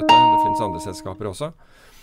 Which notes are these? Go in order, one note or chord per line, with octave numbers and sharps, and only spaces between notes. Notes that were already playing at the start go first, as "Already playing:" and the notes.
Already playing: D#4
A#5